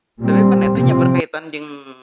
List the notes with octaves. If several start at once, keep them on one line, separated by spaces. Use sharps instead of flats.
A#2 G3 C4
C3 F3 C4